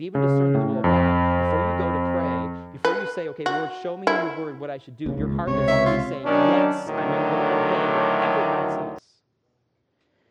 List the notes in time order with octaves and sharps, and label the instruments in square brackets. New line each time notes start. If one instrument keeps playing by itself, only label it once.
[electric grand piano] C#3
A2
F2
[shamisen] B4
F#4
E4
[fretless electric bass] D#2 C#3
C#2
[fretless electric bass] C#2 C3 [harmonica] C#5
[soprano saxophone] E5
F4
[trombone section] D#3 F#3 C#4 D4
D2 A2 D3 D#3 F#3